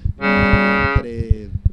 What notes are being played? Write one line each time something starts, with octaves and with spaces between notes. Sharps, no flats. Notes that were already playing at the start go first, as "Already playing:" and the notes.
C#3 G3